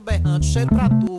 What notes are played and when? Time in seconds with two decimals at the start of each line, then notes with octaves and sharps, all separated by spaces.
0.10 E2
0.25 D3
0.40 D2
0.55 C3
0.71 D2 A3
0.81 G3
0.86 C3
0.91 A3